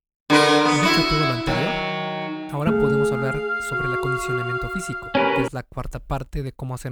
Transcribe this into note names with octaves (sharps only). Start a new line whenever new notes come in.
D3 A#4 B4
B3
E4 F#4
D#3 F#3
A3 G#4 F5
F#4
C#4 G4 A#4 B4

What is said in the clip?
Dicho todo lo anterior, ahora podemos hablar sobre el acondicionamiento físico, que es la cuarta parte de cómo hacer